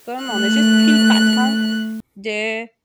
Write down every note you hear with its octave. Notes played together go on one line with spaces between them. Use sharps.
A3 F#6